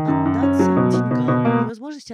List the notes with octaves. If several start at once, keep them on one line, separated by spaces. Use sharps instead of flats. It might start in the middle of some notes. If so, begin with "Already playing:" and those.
Already playing: D#3
F#2
F#2
C#4
F#3
B2
B2
B2
B2
A#3